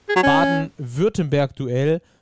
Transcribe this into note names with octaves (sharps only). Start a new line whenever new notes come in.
G#4
F#3
C#4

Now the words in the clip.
Baden-Württemberg-Duell.